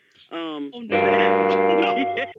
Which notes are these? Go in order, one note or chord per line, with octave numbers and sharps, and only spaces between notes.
G2 F#4 A#4 C5 D5 F5